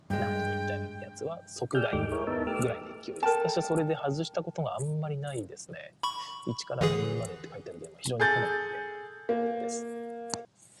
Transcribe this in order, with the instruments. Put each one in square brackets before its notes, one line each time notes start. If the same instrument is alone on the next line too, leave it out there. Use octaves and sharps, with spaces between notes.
[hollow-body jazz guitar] G2 G#3 [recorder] G5
[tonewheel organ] G#4 D5 G5 E6 F6 G6
D#2 G#2 A3 D#4 G4 D6
E4 G#4 A#4 C#5
B3 D#4 A#4 E5 A5
A3 G4 D6 E6 F6
[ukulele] A4 A#4 G5 A5
[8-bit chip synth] B5 C#6
D3 E3 G#4
[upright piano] G#4 A4 G6 A6
A#3